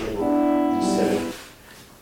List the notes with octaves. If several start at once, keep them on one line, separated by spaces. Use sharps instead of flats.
B3 D4 E4
B1 G3